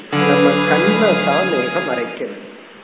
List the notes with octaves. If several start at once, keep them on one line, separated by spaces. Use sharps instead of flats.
D3 F#3 G#4 B4 F5 G#5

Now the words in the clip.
நம்ம கண்ணை தான் மேகம் மறைக்கிறது